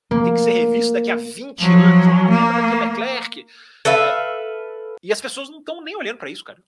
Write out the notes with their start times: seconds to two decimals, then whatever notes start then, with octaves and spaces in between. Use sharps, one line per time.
0.11 A#3
1.59 F3 F#3
2.31 A#3
3.85 A4 B4 E5 F5